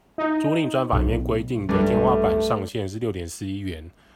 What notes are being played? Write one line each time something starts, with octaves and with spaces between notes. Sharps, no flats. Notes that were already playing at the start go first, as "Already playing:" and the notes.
D#4
B1
G2 A3